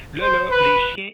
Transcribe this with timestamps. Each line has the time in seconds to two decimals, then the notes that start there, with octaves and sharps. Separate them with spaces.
0.21 C5
0.50 B4